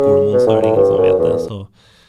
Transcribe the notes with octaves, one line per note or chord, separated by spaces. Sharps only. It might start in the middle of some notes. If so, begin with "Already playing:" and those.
Already playing: C#3
B2
A2
A2
G2
F#2
E2